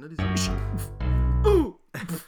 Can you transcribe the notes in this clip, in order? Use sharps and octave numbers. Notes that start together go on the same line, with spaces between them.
F#2
G1
B1